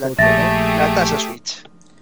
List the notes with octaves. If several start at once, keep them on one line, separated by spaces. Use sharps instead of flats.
A#1 A3 G4 G#4 E5 A6 A#6